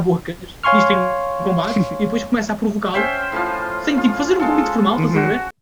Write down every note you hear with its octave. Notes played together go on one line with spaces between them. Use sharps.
C#5 F5 G#5 C6 C#6 F6
C#4 C5 E5 G5
A2 F3 F4
F4
G#3 F4 A4
F#4